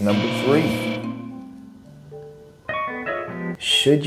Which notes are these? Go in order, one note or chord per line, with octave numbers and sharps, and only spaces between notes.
A#2 D#4 B4 C5
D#5 C#6
B3
F4 G#4 C#5 D#5 E5
F3 G#3 B3 G4